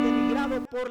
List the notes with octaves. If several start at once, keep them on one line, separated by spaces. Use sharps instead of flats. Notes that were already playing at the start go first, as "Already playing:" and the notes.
Already playing: B3 D4